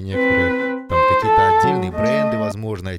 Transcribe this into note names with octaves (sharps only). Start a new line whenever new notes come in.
C4 B4
C5
A4
F#3
A3 D#5